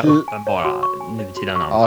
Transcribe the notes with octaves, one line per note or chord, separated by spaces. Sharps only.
C#6
G#5
C#5
F#4
C#6
G#5
C#5
F#4
C#6